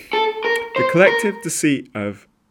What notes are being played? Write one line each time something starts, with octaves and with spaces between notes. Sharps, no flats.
A4
A#4
C5
A#4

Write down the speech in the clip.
The collective deceit of